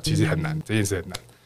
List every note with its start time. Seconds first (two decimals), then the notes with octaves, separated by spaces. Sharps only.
0.06 D#3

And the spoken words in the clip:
其实很难，这件事很难。